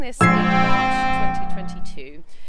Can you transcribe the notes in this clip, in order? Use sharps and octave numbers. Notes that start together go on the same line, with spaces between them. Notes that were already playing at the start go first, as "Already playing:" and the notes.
A#1 F3 G#3 C4 E6 G#6 C7